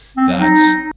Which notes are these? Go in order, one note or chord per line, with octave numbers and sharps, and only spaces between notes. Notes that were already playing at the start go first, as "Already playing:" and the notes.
C4
F#3
D#4